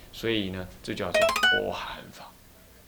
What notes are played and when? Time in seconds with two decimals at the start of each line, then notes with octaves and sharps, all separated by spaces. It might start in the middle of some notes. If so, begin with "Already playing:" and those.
1.14 D#5
1.22 E5
1.29 C6
1.36 D#6
1.43 F#5